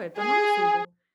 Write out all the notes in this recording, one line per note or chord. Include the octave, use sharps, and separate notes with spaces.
G#4